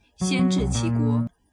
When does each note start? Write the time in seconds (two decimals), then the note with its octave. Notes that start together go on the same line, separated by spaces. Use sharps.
0.21 F#3
0.39 F#3
0.59 C2
0.74 A#2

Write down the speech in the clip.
先治其国；